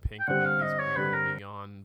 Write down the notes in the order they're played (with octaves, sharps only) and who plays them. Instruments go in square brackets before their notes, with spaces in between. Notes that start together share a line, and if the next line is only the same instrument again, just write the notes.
[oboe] G5
[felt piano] D3 G3 C4 [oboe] F#5
[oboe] F5
D#5
C#5
[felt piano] D3 G3 C4 [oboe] B4
[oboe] A#4